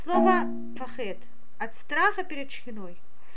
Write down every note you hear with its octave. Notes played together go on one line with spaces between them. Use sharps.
A#3 D4 F4 E5 G5 G#5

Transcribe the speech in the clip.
слова фахет, от страха перед шхиной.